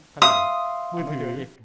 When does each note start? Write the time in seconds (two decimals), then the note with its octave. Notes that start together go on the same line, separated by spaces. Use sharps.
0.22 E5 F5 C6 D#6